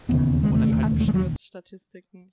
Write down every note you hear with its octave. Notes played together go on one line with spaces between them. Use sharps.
E1 D#2 C#3 B3
G#3
A3
A3
G#3
F#3